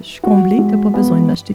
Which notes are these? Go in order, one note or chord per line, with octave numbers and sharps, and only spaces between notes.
F#4
G#3
B3